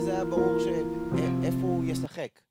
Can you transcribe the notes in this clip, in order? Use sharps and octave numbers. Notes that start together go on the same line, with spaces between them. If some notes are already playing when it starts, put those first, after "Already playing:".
Already playing: E3 A#3 F4 A#4
E3 A#3 F4 A#4
C3 F3 C4 F4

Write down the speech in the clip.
זה היה ברור שאיפה הוא ישחק.